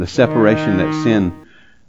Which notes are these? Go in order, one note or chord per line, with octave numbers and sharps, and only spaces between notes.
D#3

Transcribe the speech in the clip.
the separation that sin